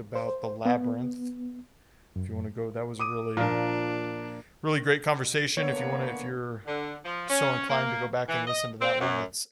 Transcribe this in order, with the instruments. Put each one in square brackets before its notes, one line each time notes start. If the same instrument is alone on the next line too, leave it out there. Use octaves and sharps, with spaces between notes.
[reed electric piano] C5
B3
F#2
[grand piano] D6 D#6 D#7
[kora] A#2 F3 [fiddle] D4 [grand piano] A#4 A#5
[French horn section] D3 A#3 B3 [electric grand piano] C#5
[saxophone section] D3
F3
C#4
A#3
E3
D#5
C4
F#2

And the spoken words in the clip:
about the labyrinth. If you want to go, that was a really, really great conversation. If you want to, if you're so inclined to go back and listen to that one, that's